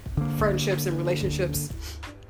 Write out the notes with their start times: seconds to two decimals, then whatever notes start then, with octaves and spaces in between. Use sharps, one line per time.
0.17 D3 A#3